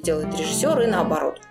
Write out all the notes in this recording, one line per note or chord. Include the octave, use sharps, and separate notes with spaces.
C2 F3
E3 G3
C2
C3 A3
C3
C2 A3
A3
C3 B3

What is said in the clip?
делает режиссер, и наоборот.